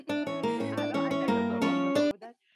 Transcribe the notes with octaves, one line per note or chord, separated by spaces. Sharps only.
D4 D5
E3 C#4 C#5
A#3 A#4
A2 C#4 C#5
D4 D5
E3 C#4 C#5
C#4 C#5
G2 A#3 A#4
F3 C#4 C#5
D4 D5